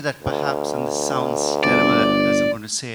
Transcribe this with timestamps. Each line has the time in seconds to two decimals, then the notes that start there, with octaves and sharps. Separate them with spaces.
0.23 D2
1.64 G1 D5